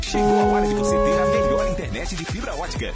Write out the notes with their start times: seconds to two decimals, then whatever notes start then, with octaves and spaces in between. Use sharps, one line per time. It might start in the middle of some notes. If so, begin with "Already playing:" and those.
0.14 G#3 F#5
0.78 C#5